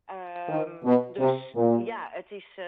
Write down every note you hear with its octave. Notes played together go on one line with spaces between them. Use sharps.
D#3
B2
C3
A#2